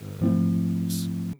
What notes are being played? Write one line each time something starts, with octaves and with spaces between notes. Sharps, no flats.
G#2 F3 A3 C4 E4